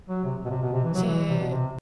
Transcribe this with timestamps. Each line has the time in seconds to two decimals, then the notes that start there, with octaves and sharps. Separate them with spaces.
0.09 F#3
0.24 C3
0.45 B2
0.50 C3
0.62 B2
0.73 C3
0.84 E3
0.94 F#3
1.04 E3
1.29 C3
1.40 B2
1.50 C3